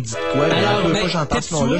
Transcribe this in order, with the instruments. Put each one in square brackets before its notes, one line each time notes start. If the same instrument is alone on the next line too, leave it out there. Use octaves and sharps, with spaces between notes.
[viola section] E4 G#4 B4 D5 E5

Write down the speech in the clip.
dit de quoi, mais Alors, la ben, fois que j'entends ce nom-là,